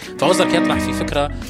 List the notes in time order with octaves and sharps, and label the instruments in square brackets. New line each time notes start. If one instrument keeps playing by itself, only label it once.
[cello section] B2 G3 D#4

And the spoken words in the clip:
فاوزرك يطرح في فكرة